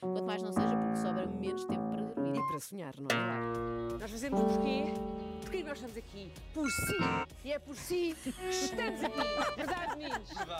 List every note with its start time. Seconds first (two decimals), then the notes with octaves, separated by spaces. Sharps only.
0.02 F#3
0.56 A1
1.23 E1
1.46 F#4
1.69 A1
2.17 C#3
2.37 C6
3.10 A#2
4.32 G3 A3
6.64 F6 C#7 E7
6.87 G6 F7
6.99 D#2 A2 D3 D#3 F3 C4 A#5 E6
8.39 F#4
8.77 A3
9.10 D5